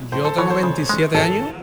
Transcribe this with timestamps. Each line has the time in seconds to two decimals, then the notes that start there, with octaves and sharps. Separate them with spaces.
0.12 A2 C5
0.25 A4
0.38 E3 C#5
0.50 C5
0.63 C#3
0.89 G#3
1.15 G#1 A4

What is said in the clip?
Yo tengo 27 años